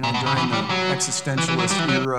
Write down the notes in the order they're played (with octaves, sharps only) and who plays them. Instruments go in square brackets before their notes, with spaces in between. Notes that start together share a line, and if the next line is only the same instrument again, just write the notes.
[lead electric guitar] A#2
B2
C#3
E3
G3
F#3
E3
E3
F#3
G3
E3
F#3